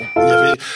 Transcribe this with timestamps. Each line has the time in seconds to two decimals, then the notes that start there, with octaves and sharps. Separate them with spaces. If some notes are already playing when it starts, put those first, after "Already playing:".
Already playing: D7
0.16 F4 A4
0.31 F6